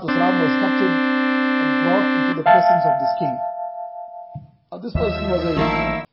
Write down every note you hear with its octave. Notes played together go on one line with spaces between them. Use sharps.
C4 D4
E5 F5 A5
D#2 F3 F#3 D#5 E5 E6
A1 D#3 E3 F#3 A#3 E4 A5